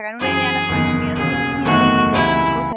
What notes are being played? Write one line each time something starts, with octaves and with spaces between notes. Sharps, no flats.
F#2 E3 C4 G#4
F#1 E2 D#3
E1 D#2 C#3 G#4
F#1 E2 D#3 A3 D#4 F#4
C#2 C3 E3 E4